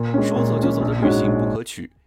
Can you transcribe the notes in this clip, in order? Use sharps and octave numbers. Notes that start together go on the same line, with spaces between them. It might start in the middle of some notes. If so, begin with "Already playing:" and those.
Already playing: A#2
G#3 C#4
A#2
G#3 C#4
A#1
G#2 G#3 C#4 F#4
A#1